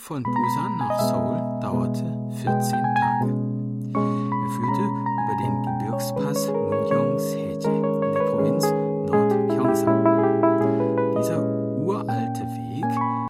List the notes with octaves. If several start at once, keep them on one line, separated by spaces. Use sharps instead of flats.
B2 G#3 B3 B5
A#5
B5
G#5
D#5
B2 G#3 B3 E5
B2 G#3 B3
B2 G#3 B3 G5
G5
G#5
G#5
A#5
B2 G#3 C#4
B2 G#3 C#4 C#6
B5
B5
B2 G#3 C#4 A#5
A#5
G#5
A#5
B2 G#3 C#4
G5
C#5
D#3 G#3 C#4 B4
C#5
G#4
A#4
C#5
D#3 G#3 C#4 C#5
D#3 G#3 C#4 A#4
C#5
C#5
C#5
B4
D#3 G#3 C#4 G#4
G#4
A#2 G#3 C#4 G#4
G4
E4
E4
G4
A#2 G#3 C#4 E4
E4
G#4
G4
E4
A#2 G#3 C#4 G#4
B4
B4
D#5
A#2 G#3 C#4
A#2 A#3 C#4 G5
A#2 A#3 C#4 G#5
C#6
B5